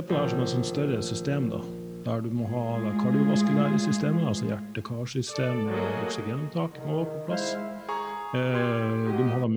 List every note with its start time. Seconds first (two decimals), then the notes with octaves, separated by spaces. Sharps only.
0.09 A#1 D#3
2.39 A2 G#3 F4 G#4
5.29 A4 D5
5.69 F#3 A3 A#3 F#4 G#4 D#5
6.72 E2 D#3
7.30 G#3 E4 C5 F5
7.89 G#4 A#5 C#6
8.53 G4 C6 G#6
9.06 G#2 F#4 G4 D#5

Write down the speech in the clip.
på det her som et sånn større system, da der du må ha det kardiovaskulære systemet, altså hjerte-karsystem og oksygenopptak må være på plass. Eh, du må ha det